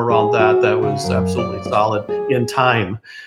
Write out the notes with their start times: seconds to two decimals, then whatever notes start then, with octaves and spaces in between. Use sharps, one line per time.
0.10 G#4
0.39 F#4
0.82 C#3
1.04 F#2
1.38 D5
1.66 D5
2.09 G#4